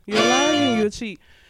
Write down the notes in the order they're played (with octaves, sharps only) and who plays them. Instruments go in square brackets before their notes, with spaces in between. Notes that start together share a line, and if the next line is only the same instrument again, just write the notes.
[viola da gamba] F4 D5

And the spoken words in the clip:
You're a liar and you're a cheat.